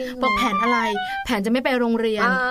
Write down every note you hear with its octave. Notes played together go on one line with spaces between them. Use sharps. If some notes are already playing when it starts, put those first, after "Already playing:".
C6
D6
D6
C6
A#5
F#5
G5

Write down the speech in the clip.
บอกแผนอะไรแผนจะไม่ไปโรงเรียน